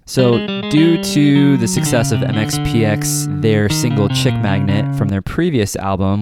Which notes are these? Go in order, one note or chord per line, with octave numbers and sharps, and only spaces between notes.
G3
G#3
G3
G#3
G3
F#3
D#3
D3
C#3
C3
D3
D3
D#3
C#3
C3
A#2
C#3
C#3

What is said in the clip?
So, due to the success of MXPX, their single Chick Magnet from their previous album,